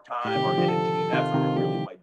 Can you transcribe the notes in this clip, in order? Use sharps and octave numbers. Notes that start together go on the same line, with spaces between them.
A2 G4
C3 D#3
D3 F3
D3 F3
A4
C3 D#3 F4
C3 D#3
D3 F3 G4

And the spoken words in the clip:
time, our energy, and effort, and really my